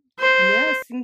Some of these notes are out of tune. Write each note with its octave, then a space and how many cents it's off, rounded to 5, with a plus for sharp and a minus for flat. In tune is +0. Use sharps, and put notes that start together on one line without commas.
C5 -5